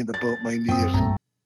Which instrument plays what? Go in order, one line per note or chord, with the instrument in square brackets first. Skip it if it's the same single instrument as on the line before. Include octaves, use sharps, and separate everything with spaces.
[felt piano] A6
[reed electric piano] F#2 [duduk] C4 [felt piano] G5 D#6
[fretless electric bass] B1 G2 A#2 [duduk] A3 [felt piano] A#5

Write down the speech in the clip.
in the boat. My knee is,